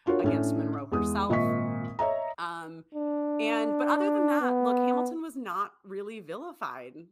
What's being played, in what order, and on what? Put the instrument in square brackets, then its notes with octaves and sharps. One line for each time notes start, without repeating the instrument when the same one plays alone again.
[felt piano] D4 F4 F#4 A#4 C#5
A2 C#4 D4
E2 G#3 D#6
G#1 A#2 D#5 E5 C#6 B6
C#5 D#5 E5 A#5
[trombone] D4
B3